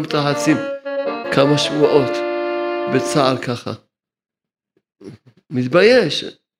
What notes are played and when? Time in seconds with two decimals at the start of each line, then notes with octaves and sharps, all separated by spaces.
0.09 A#3
0.28 A#3 D4
0.48 F3 A#3 C#4
0.85 C#4
0.97 C#4
1.06 D3 G3 A#3
1.24 F3 A#3 C#4
1.43 A#3 D4
1.63 C#4 E4
1.82 D4 F4